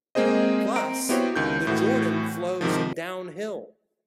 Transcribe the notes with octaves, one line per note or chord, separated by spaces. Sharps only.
G#3 A#3 C4 G#4 C5 D#5
C4 A#5 D7
B3 E4 F#4 G4 C5 C#5
C#2 D#3 G6
A2 E3 F#4
G#2 C3 D#3 F3